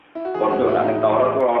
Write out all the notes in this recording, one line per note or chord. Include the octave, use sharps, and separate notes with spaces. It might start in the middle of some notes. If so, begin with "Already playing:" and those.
E4
F#4
E3 G#4
F#4
A2
E4
A2 D#4
E4
E3
G#4